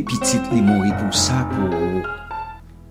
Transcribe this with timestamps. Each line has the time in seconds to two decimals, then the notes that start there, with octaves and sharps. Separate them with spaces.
0.07 C#6
0.21 C4
0.51 F4
0.67 F#5
0.90 G1
1.14 F1
1.50 C3
1.72 G#4
2.04 F6
2.31 A5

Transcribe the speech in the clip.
petit, il mourit pour ça, pour